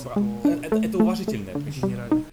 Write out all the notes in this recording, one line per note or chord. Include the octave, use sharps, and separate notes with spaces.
G#3
D4
A3
A3
A3
D3
G3
D#4